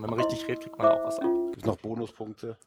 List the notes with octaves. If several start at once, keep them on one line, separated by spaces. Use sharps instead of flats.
E4 D#5 C6
E4 C5 E5 D6
C#4 F4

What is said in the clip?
Wenn man richtig redet, kriegt man da auch was ab. gibt noch Bonuspunkte.